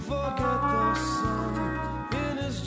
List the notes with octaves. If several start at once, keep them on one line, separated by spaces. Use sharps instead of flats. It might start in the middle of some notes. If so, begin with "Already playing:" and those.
C4
C#4
C#4
D#4
E4
D#4
D#4
E4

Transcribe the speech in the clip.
forget the sun in his